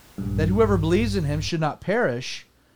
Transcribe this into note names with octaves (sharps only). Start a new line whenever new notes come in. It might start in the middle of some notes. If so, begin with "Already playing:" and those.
A#1 G2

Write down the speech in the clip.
that whoever believes in him should not perish,